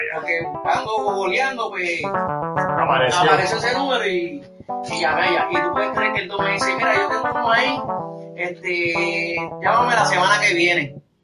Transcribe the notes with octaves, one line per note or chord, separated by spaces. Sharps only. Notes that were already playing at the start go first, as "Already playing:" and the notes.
D4 F#4
F#4 A4
E4 G4
D4 F#4
C4 E4
C4
G3 B3
G3
F#3 A3
D3
E3
D3 F#3
D3
E3
E3
D3
E3
D3 F#3
E3 G3
E3 G3
F#3 A3
G3 B3
A3 C4
E4
B3 D4
D4 F#4
E4 G4
D4 F#4
C4 E4
A3 C4
E3 G3
C4 E4
C4 E4
D4 F#4
C4 E4
B3 D4
B3 D4
A3 C4
A3 C4
B3 D4
A3 C4
F#3 A3
E3 G3
E3 G3
E3
E3
D3 F#3
E3 G3
D3 F#3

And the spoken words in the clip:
Porque buscando, googleando, pues Apareció. apareció ese número y, y llamé allá. Y tú puedes creer que el don me dice, mira, yo tengo uno ahí, este, llámame la semana que viene.